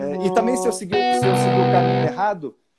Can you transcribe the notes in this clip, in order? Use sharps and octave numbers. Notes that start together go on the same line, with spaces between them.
F#3
B3 F#4
C2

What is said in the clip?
É, e uhum. também se eu seguir, se eu seguir o caminho errado,